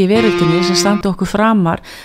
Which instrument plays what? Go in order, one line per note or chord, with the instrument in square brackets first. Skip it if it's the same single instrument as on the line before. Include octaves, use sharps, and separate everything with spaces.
[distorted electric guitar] F3